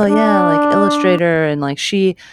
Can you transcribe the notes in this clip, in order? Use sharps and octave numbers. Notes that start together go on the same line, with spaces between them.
D4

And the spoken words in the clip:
oh yeah, like illustrator, and like she